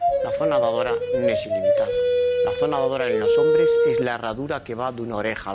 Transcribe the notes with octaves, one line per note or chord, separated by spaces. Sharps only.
F5
C#5
C5
C#5
D5
D5
C#5
C5
A#4
B4
C5
C#5
D#5
E5
D5
C#5
B4
B4
A4
A#4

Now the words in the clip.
La zona dadora no es ilimitada. La zona dadora en los hombres es la herradura que va de una oreja a